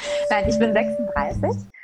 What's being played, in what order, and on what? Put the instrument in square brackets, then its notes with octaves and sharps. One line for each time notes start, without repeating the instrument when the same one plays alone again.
[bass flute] D5
[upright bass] D3 A3
G#3
G#2 G3